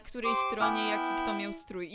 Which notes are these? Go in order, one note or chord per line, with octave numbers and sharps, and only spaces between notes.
G4 C5 C6 D6
B3 E4 G5 G#5 D6 F6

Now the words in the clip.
której stronie jaki kto miał strój.